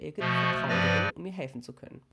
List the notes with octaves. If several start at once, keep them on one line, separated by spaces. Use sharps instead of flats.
B2 F3 A3
G2 F3 B4 D5 A#6